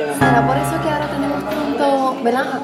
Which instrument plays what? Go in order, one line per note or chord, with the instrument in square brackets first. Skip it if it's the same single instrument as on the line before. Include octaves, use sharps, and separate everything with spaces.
[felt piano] C2 C#3 G#5 G#6